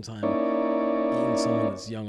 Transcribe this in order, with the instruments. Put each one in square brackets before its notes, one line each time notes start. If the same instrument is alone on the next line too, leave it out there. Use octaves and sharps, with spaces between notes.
[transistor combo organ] A#3 C#4 D#4 E4 C#5 D5